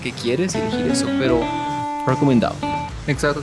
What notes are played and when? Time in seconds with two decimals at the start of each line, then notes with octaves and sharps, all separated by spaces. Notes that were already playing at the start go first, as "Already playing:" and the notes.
0.55 A3
0.73 B3
0.89 C#4
1.07 C#4
1.24 E4
1.42 D4
2.63 D4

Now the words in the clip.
qué quieres y elegir eso, pero recomendado. Exacto,